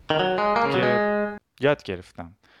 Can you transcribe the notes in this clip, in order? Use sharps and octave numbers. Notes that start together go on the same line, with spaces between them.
D#3
F#3
G#3
A#3
C#3
F#3
G#3